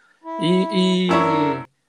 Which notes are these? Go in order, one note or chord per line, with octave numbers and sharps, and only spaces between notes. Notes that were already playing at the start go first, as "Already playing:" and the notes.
E4
F#2 D4 E4 A#4 C#5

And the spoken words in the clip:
E, e,